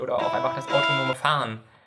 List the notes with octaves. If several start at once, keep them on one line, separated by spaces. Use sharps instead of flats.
E4
E4 F5